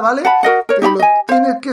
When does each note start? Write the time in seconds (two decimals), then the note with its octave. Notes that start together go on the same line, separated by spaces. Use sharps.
0.25 F#5 A5 B5
0.43 F#4 A#4 D#5 F#5
0.69 A#4 C#5
0.82 D#4 G4 E5 B5
0.99 D#5 G#5
1.29 C5 F5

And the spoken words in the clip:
¿vale? Te lo tienes que